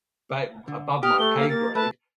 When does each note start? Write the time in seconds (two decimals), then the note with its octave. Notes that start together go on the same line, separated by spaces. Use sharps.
0.68 D3
1.03 G4 D#6 F6
1.19 A3 A4 G7
1.36 A#3 F5
1.49 A#3 A#4 A6
1.75 A3 B4 A5 B5